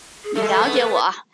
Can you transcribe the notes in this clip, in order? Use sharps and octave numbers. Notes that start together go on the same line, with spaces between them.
G#4
A3 A4
G#3
A3
B3
B4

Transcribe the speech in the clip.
你了解我，